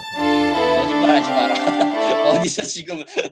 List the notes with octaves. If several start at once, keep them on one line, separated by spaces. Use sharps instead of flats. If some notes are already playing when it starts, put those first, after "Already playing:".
Already playing: A5
D4 F4 A4
B3 E4 A4
A3 D4 A4
C4 G4 F5
D4 G4
A3 E4 A4 D5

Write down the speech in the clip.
아니에요 아니에요. 거짓말하지 마라. 어디서 지금